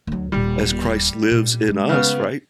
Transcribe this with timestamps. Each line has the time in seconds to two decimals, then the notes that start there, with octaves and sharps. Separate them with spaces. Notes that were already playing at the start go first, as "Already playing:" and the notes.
0.07 D2 F#3
0.32 D#1 A#2 G3
1.31 A#2
1.68 G#3
1.89 C#3 B3